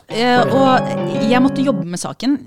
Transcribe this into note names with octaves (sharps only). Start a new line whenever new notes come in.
D#3
D3 G3 C#5
C3 G#5
D#3 F3 D5
C4 C#4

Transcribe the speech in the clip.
eh, og jeg måtte jobbe med saken.